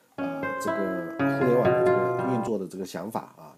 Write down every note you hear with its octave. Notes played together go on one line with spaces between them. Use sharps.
C#4
C5
E4
C#3
F4
B2
F4
G3